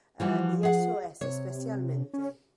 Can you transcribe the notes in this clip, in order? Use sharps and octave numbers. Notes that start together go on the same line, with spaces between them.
E3 F3 G3 F#4
G#4 F#5
C3 C#5
C#4